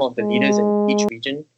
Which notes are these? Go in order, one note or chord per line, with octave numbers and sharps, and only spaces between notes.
G#3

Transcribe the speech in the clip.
of the leaders in each region